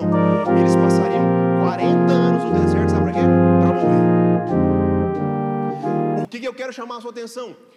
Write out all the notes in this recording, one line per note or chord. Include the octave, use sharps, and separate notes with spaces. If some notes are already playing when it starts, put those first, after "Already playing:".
Already playing: G#2 F3 G#3 D#4
A#4 D5
G#2 F3 C4 F4 G4 A#4
A#2 F3 C4 F4
C3 F3 A#3 F4 G#4
F2 D#3 G3 A#3 F4
G2 F3 C4 F4 G#4
A#2 F3 A#3 D#4
F2 D3 G#3 C4 D#4 G4
D3 G3 A#3
D#3 G3 A#3 F4 G#4